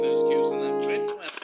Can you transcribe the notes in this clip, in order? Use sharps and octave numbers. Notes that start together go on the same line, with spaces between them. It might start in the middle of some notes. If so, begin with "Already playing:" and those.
Already playing: D#3 G#3 C#4 F4 A#4
G#4